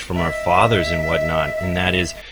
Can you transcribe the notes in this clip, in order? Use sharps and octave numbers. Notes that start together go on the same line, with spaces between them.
D#5 E5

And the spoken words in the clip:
from our fathers and whatnot, and that is